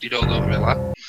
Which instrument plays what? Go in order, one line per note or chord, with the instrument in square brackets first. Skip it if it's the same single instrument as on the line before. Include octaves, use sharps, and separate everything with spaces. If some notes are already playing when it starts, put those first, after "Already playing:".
[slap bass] F#1 [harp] C2 F2 B2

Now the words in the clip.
od Orwella